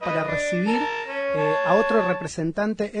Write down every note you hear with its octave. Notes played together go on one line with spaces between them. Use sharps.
B4 D#5
D4
A#4 A5
C#4
C#5 A5